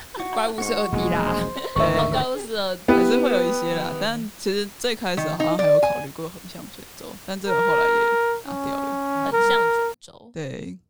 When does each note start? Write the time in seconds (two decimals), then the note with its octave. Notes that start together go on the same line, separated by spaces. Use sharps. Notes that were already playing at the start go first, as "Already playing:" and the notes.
0.20 F#4
0.58 G#2 F#4 C#6
0.92 E1 A#1 F#3 G#3
1.28 C5
1.76 G#1 D2 D3 D#3 E5 C#6
2.88 B3 E4 G4 B4
5.17 D#3
5.40 D#4
5.59 D5
5.83 G#5
7.48 A#4
8.47 C#4
9.32 A#4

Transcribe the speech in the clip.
怪物是二 D 啦。对，怪物是二 D，还是会有一些啦。但其实最开始好像还有考虑过横向卷轴，但这个后来也拿掉了。横向卷轴，对。